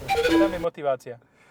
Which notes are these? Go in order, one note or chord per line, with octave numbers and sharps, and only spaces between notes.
G5
A#4
B4
E4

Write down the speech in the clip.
Tam je motivácia.